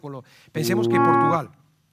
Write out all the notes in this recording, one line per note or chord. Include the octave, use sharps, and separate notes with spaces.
A#2
C#4